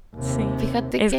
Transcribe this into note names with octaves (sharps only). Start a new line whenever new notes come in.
D#2 C3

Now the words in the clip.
Sí. Fíjate Es que...